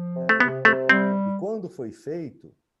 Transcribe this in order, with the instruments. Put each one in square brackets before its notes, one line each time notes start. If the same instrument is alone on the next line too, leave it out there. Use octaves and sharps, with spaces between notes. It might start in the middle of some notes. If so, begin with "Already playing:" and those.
Already playing: [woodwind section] F3
C3
[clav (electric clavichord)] A3
[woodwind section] C3 [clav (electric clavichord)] B3
[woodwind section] C3 [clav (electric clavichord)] A3
[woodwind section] G3 [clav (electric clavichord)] C4